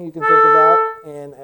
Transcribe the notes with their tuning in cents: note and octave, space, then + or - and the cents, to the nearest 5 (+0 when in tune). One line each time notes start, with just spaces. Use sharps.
A4 +10